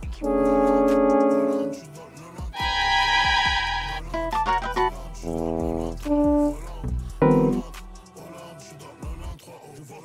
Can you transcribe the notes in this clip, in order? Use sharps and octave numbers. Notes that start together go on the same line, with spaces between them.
A3 C#4 D4 G#4
G5 G#5 A#5 B5 G6 G#6
E4
A5 D6
F#4 A#4 C#5 F#5
B4 E5 G5
F#4 A5 B5
E2
D4
B1
D#3 F3 G3 B3 C4 A#4 B4